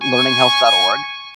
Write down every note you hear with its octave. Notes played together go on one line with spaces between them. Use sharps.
G#5 C#6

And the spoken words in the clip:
learninghealth.org.